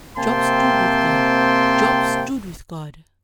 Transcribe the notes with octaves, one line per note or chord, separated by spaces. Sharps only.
C3 A#3 C4 G5 A5 C6